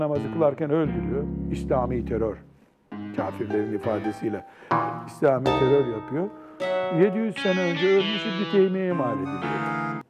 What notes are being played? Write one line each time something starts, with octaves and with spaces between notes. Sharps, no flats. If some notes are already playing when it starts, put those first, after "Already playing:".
A2
C#2 F3 A#3
G#2
G2
G4
A1
G5
A#2 D#3 E3
C2 D#4 A4 A5
F#3 E5 F#5
C#4
D4
E3
C#3 C5
D4 F#5 D#6
D3 E3 A3 G#4 A#4 F5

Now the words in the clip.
namazı kılarken öldürüyor. İslami terör. Kafirlerin ifadesiyle İslami terör yapıyor. 700 sene önce ölmüş İbn Teymiye'ye mal ediliyor bu.